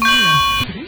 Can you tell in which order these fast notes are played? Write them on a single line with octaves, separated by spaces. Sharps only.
C#6 G6 F#7